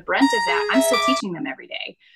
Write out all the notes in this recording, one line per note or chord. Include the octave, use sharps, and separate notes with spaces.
A#5
G#4
E5
D6